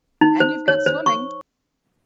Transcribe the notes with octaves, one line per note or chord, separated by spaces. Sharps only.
D#4
C5
C#5
C5
C#6